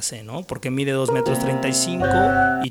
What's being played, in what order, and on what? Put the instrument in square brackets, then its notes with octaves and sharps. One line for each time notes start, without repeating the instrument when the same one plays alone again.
[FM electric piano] A#4
[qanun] C3 G3 A#3
[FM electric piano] G1 C#5 G6 [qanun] C3 D#5 [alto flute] F#5